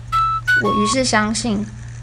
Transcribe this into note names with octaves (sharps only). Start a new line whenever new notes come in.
E6
F#6
C#6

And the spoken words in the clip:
：“我于是相信。”